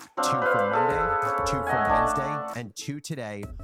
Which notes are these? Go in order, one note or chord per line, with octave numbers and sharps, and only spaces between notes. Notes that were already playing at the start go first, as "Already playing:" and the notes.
F#3 C4 D4 F5
B4 C5 F5
G#4 A4
C#4
A3 D#5 F#5 G#5
A3 D4 A5